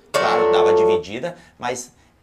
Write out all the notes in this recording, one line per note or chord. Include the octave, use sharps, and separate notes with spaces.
F3 F#3 A3 D5